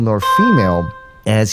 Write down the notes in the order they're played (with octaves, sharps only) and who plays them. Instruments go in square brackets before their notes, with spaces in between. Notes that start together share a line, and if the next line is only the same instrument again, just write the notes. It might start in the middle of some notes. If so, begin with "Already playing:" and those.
[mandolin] C5